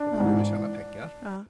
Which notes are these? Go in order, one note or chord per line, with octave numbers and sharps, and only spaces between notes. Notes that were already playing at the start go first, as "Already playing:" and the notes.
Already playing: D4
G#2 E3